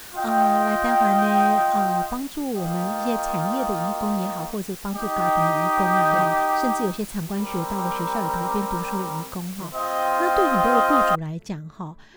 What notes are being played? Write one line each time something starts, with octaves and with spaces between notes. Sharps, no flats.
F4 D#5 G5
A#3 F4 D#5 G5
D#4 G4 D#5 G5
G3 C4 G4 A#4
C4 F4 D#5 G5